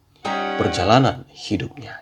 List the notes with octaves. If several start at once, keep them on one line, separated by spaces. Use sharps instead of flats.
G3 C#4 D#4 F4 G4 F#5 G5 A#5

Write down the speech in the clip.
perjalanan hidupnya.